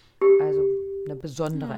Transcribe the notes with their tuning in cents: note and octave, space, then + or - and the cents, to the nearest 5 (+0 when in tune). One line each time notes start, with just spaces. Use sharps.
G4 +0